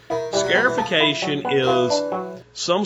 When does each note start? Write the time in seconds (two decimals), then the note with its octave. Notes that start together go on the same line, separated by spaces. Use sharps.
0.10 D#3 E4
0.33 E3 G3
0.44 F#3
0.55 F#3 B3
0.66 E3
0.78 F3 A4
1.00 E4
1.22 F#3
1.45 B3
1.63 D#3
1.67 E3 F4
1.90 D4
2.12 F#3